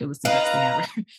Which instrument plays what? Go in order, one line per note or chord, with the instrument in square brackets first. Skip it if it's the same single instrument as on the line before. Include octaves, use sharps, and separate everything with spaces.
[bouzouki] D#4 B4 F5 [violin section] A#5